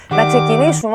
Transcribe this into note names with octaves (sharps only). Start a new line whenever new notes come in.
D#3 G4 D5 F#5 D6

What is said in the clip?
Να ξεκινήσουμε